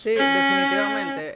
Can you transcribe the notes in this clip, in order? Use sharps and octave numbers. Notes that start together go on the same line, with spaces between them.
C#4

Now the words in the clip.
Sí, definitivamente.